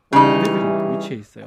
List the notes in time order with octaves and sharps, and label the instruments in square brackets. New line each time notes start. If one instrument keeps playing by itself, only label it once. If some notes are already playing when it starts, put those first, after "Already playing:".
[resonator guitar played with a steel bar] C#3 D#4 [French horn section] E3 G3